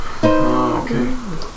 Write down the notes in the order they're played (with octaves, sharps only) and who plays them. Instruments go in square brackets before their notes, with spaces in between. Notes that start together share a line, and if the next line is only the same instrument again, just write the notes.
[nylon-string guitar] D#4 B4 C5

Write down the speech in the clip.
Ah, okej.